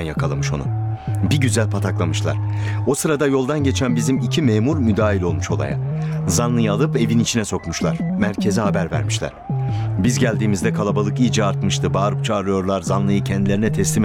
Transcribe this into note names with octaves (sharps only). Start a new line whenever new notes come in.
C3
C#3
A2
G#2
F#2
D#3
C3
A2
F#2
F#2
F#2
G#2
C3
C#3
D#3
E3
E3
F#3
F#3
E3
A2
G#2
A2
C3
G#2
A2
C3
C#3
C3
C3
E3
C#3
C3
C#3
C3
C#3
D#3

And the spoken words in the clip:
yakalamış onu. Bir güzel pataklamışlar. O sırada yoldan geçen bizim iki memur müdahil olmuş olaya. Zanlıyı alıp evin içine sokmuşlar. Merkeze haber vermişler. Biz geldiğimizde kalabalık iyice artmıştı. Bağırıp çağırıyorlar. Zanlıyı kendilerine teslim